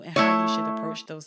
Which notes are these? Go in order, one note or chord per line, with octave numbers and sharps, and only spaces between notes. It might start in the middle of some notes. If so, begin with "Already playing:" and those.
A3 E4 C#5